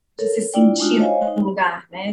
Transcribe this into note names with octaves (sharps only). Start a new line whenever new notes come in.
A4 A#4 C#5
D4 E4 F4 D5 G5
G#3 A3 D4 D#4 F4 F#4
C5 C#5 D#5 F5 G#5
D#4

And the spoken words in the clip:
de se sentir num lugar, né?